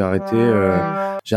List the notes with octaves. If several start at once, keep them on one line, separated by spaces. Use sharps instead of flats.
G3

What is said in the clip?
arrêté, mm. j'ai